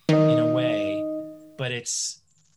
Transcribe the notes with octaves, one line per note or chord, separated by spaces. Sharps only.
D#3 D#4 D#5